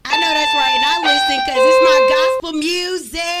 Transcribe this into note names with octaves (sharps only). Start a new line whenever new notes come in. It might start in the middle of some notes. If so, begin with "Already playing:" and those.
A5
G5
C5